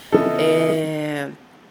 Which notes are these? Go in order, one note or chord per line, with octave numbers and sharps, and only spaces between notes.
C#3 E3 B3 F4 A4 D#5 E5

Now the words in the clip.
é,